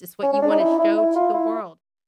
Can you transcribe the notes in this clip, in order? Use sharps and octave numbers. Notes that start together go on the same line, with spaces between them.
C#4
C#4
D4
D#4
E4
E4
E4
F4
E4